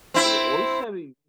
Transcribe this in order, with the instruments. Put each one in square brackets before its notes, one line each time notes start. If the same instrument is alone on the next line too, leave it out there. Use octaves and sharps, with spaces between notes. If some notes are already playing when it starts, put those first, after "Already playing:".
[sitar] C4 E4